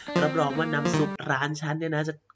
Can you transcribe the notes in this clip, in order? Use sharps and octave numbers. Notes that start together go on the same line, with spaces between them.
D4
F3 C4
C4
A#3
F3
D#3 G3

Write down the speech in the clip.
รับรองว่าน้ำซุปร้านฉันเนี่ยนะจะ